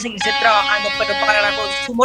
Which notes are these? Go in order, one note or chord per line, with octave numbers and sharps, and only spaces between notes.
C#5 G#5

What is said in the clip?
seguirse trabajando, pero para consumo